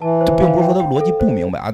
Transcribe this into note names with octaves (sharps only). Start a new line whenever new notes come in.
E3 A5
C5
F5
G5
G5
A4
C5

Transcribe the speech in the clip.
就并不是说他逻辑不明白啊。